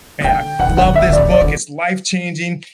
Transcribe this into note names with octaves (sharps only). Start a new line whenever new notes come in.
D3 G5
D3 F#5
E3
D3 F#5
C3
D3 E5
C3
D3
C3 D5
D3
C3 D5
D3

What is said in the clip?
Man, I love this book. It's life changing.